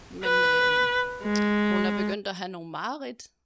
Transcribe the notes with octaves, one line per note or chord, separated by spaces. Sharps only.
B4
G#3